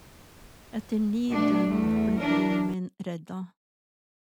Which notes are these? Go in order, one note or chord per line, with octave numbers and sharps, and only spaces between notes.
B2 A3 D4
E2 A3
E3 D4 A#4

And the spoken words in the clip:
Etter ni døgn ble broren min redda.